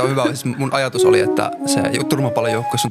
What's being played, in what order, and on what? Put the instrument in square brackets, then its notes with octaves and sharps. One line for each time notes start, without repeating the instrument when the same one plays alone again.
[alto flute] F#4
D#4
F5
C#4
D#4
D5
G#5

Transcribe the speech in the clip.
on hyvä. Siis mun ajatus oli, että se turmapallojoukkueessa on